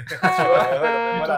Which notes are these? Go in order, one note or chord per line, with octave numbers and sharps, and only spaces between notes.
F#4
A#3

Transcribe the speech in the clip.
tu vois, ouais, non, mais plutôt voilà.